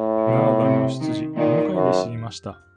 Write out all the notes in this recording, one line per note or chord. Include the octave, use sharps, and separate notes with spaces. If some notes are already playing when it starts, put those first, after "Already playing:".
Already playing: A2
B2
C3
D#3
A#2 D#3
F#2